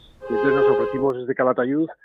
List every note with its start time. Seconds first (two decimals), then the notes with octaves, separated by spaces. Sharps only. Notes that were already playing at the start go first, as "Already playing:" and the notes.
0.24 G#4 C5